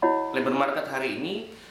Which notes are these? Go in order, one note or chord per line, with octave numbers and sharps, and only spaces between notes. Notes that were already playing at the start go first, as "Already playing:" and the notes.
E4 F#4 C#5 D#5 F#5 B5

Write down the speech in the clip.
Labor market hari ini,